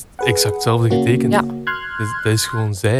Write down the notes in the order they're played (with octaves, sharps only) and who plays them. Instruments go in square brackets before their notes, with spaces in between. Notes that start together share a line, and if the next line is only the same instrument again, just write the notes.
[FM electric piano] G#4 B4 F#5
C#3 A#3 C#4 F#4
C6 F6 F#6 G#6